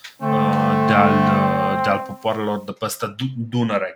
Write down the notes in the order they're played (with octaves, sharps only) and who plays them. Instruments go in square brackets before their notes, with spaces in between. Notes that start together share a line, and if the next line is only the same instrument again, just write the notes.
[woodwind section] D3 A3 [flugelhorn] C4